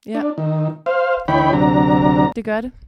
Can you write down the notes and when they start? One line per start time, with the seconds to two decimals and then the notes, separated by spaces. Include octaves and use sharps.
0.15 D4
0.38 D#3
0.86 C5 F5
1.28 D2 E3 D#4 C#5 G5 B5
1.53 D2 C3 F#3 D4 A#5